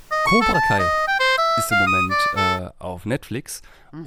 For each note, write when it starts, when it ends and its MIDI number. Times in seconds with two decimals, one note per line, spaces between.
0.11 0.24 75
0.27 0.37 85
0.41 0.53 69
0.54 0.79 81
0.79 1.03 75
1.07 1.17 79
1.19 1.35 72
1.38 1.63 76
1.71 1.86 77
1.87 2.04 87
2.10 2.30 74
2.36 2.54 69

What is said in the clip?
Cobra Kai ist im Moment äh, auf Netflix Mhm.